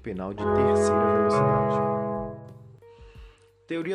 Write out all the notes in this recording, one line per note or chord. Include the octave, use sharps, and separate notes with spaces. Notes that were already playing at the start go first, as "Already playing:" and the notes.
F#2 E3 G#3 F#4
A#2 C#3